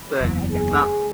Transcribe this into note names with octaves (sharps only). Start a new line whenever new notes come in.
F#1 E2
G#4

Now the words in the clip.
对，那